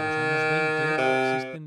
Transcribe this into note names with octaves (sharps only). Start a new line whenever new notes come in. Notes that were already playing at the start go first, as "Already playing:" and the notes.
Already playing: D#3
C3